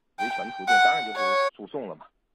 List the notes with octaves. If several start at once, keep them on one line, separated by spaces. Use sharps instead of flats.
G5
F#5
C#5